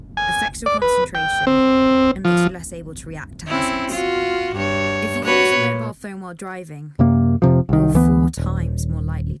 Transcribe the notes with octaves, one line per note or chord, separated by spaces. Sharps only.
G#5
D5
B4
G5
C4
F3
C4 C#4 E4
F4 F#4
G2 C#5
F#4 B4 C#5
A#2
F#2 C3 A#3
F1 C3 F3
C2 D#3
D2 E3 B3
D#1